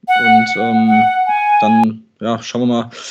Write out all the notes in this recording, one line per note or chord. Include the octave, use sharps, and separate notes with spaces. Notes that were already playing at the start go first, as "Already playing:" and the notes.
F#5
F#5
F#5
G#5